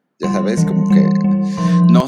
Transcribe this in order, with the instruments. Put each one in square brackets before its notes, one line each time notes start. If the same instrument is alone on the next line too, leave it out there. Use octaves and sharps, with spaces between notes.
[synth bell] G3 C6
E3
G3
G3
F3 C6